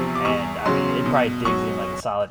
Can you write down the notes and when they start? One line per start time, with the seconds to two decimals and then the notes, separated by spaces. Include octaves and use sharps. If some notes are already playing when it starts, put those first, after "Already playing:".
Already playing: E2 C3 F3 C#6
0.15 D6
0.25 E2 C#6
0.66 C#3 F#3 C6
1.06 B2
1.45 F#3 C#6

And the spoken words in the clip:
and I mean it probably digs in like a solid